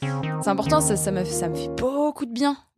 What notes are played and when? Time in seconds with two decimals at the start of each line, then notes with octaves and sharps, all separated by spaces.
0.02 C#3 C4
0.23 D#3 C4
0.45 C#3
0.66 D#2 D#3
0.89 A#3
1.09 A#3
1.31 F4
1.52 C#4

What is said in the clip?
C'est important, ça, ça, m'a- ça me fait beaucoup de bien.